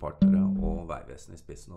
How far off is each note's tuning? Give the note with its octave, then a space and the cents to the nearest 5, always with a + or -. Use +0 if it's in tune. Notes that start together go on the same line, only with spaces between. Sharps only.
G3 -15